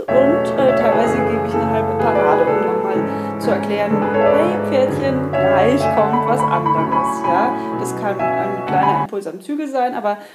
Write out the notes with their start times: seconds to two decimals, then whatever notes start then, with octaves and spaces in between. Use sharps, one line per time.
0.08 E2 B2 F#3 A3 C#4 C#5 E5
0.56 E2 B2 F#3 A3 C#4
0.68 C#5 E5
0.80 A4 C#5
0.92 G#4 B4
1.04 F#2 C#3 E3 A3 G#4
1.51 F#2 C#3 E3 A3 A4
1.99 A2 F#3 B3 G#4 B4
2.15 B4 D5
2.31 G#4 B4
2.47 A2 F#3 B3 A4
2.95 G#2 E3 G#3 C#4
3.43 G#2 E3 G#3 C#4
3.90 G#2 G#3 B3 D4 A4
4.02 G#4 B4
4.14 A4 C#5
4.21 E5
4.26 B4 D5
4.38 G#2 G#3 B3 D4
4.86 F#2 D3 F#3 C#4
5.33 F#2 D3 F#3 C#4 C#5 E5
5.80 D3 A3 D4 E5 G#5
5.97 F#5 A5
6.13 B5
6.26 D3 A3 D4 C#6
6.39 B5
6.52 C#6
6.66 B5
6.77 A2 F#3 C#4 C#6
6.92 G#5 B5
7.24 A2 F#3 C#4 G#5 B5
7.72 B2 F#3 C#4
8.19 B2 F#3 C#4 E5 G#5
8.67 D3 A3 C#4 F#5 A5
8.83 G#5 B5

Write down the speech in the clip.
Und äh, teilweise gebe ich eine halbe Parade, um nochmal zu erklären, hey Pferdchen, gleich kommt was anderes. Ja, das kann ein kleiner Impuls am Zügel sein, aber